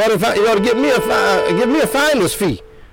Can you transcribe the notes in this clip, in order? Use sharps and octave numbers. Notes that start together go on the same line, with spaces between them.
A4 B4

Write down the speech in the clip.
ought to, you ought to give me a uh, give me a finder's fee